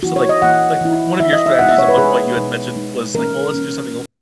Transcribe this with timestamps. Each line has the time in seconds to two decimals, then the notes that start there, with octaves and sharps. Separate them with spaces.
0.03 E3 A#3 E4 F#4
0.16 C#5
0.29 D#5
0.42 E3 A#3 E4 F#5
0.81 E3 A#3 E4
1.20 E3 A#3 E4 E5
1.33 D#5
1.46 E5
1.59 B2 G#3 D#4 F#5
1.69 E5
1.78 C#5
1.88 B4
1.98 B2 G#3 D#4 G#4
2.37 B2 G#3 D#4
2.76 B2 G#3 D#4
3.15 E3 A#3 C#4 A#4
3.54 E3 A#3 C#4